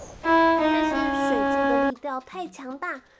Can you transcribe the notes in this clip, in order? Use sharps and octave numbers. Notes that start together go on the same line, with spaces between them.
E4
D#4
C#4